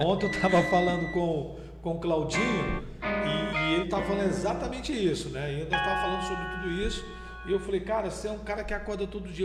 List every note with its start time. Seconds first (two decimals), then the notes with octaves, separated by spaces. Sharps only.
0.21 D#4 B6
2.33 F3 A3 D4 F#4 G4 C5
3.02 G3 G#3 A#3 B3 D#4 F4
3.53 A#4 D#5 F5
3.97 F3 D4
5.73 F#4 G#5